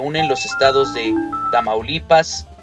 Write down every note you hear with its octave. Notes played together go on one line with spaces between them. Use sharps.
G5
E7
F6
E6
D4
E4
D4
E6
E6